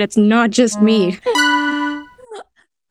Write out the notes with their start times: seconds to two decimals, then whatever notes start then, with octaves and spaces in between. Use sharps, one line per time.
0.72 G#3
1.35 D4 B5 F#6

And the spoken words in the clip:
It's not just me.